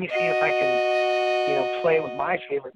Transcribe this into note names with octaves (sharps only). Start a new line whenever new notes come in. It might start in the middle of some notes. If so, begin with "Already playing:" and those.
F#4 D#5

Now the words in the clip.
me see if I can, you know, play with my favorite